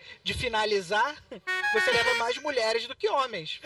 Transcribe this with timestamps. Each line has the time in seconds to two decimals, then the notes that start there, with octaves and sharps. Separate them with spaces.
1.47 F#4
1.63 G#5
1.76 F#4
1.91 A#4
2.05 A#4